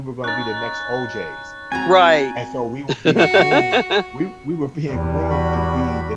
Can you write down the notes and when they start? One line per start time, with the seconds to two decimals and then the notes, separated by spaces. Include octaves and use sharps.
0.24 C#4 D#4 F#6 A6
1.72 C4 F#4 G#5 A#5
3.17 F#4
4.87 E2 G3
5.30 F#4 B5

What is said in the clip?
were going to be the next O'Jays. Right. And so we were being groomed. we, we were being groomed to be the